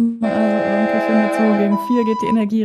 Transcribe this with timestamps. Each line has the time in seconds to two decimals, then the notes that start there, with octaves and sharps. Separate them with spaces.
0.23 G#3 C4 E4 D5
1.71 B5